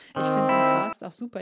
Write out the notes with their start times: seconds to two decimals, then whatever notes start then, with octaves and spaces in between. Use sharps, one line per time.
0.16 D#3 C4
0.49 E4